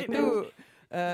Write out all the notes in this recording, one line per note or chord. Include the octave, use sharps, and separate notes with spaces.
A#3 D4 G#4 A4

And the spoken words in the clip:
nej, nej.